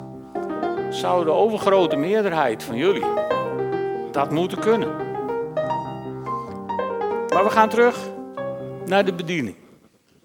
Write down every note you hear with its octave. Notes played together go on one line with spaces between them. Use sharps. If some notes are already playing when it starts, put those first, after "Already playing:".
Already playing: C2
C3
G3 F4
D#4
A#3
F4
C2 G4
C3
G3
D#2
D#2 G4
A#4
C#3
D#5
G3
D#2
D#2
C#3
F3 A#4
G#4
A#3
D#5
C2 C5
A#4
C3
G4
F3 G4
A#3
C2 D#4
C3
D#3 D#4
A#4
C2
D#4
C2 G4
G#4
C3
A#4
D#3
D#5
C2
A#5
C2
C3
A#3 C6
G2
G2 A#5
C5
G3 A#4
G#4
A#3 A#4
G2 C5
G2
G3
G3
C4
C2 C#5
C3
G3
C4